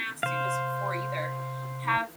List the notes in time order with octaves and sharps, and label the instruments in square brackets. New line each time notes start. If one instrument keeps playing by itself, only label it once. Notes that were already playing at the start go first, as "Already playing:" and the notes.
[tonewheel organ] C3 [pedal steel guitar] C5 F5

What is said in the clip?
asked you this before either. Have